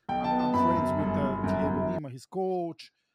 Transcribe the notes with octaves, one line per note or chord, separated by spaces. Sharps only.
B1 G5
A5
B3
A5
F#2 B5
F#2
G1
G1
F#2
F#2